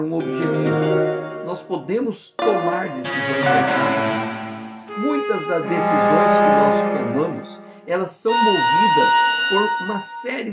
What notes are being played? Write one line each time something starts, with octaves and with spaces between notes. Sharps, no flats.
C3 G4 G5
D#3 A#3
A#3
F#4 C#5 D#5 F5
G4 C#5 F5 F#5
F4 D5
C#3 C#4
C3 D5 F#5
A2 C#4
G#4
F3 G3 G#3
A#5 F#6